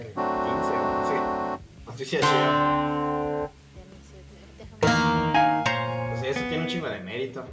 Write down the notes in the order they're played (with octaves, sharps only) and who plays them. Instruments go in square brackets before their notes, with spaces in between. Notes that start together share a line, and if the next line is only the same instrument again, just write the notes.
[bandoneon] F#3 A3 C4 D4 F#4
[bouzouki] D3 C4
[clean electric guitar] E2 [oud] D#3 A#3 [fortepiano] A#4
[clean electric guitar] D#4 [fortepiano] F5 G#5
[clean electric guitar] A#2 C#5 A#5 [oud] C5
[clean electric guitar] B3